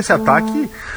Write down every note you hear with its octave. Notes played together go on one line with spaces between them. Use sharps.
A3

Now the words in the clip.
esse ataque